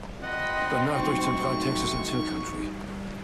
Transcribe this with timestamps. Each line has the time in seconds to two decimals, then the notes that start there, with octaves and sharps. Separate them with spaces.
0.23 C4 D#5 F#5 B5
0.95 F#3 A3 D#4 C#6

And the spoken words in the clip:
Danach durch Zentral-Texas ins Hill Country.